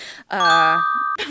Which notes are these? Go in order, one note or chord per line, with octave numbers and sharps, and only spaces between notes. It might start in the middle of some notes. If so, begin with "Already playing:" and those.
D6 D#6 G6